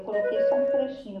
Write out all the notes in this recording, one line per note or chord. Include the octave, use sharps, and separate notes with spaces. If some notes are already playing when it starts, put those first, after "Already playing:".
D#5
B4
C#5